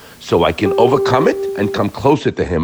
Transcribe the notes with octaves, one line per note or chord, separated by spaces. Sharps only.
G4